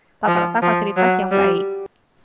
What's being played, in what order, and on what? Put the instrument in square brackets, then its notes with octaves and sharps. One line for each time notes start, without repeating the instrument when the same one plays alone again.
[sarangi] F3
F3
F#3
G3